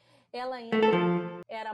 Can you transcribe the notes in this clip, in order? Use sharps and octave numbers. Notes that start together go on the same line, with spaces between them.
A3
A4
F3